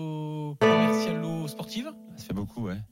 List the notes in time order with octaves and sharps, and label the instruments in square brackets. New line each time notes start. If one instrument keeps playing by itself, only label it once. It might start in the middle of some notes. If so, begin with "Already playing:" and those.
[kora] A3 B3 D5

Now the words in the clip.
commercialo, sportive. Ça fait beaucoup, ouais.